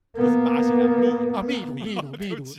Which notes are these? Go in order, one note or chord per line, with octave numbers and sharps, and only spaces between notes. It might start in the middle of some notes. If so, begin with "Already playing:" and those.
A#3 B3